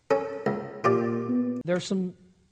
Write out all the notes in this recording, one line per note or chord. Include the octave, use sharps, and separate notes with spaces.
C#4 A4
C#2
A#2 F4 G4 D5
B3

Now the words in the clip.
There are some